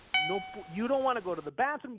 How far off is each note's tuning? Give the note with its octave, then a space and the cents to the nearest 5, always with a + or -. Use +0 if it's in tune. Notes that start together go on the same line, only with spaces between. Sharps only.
F#5 +30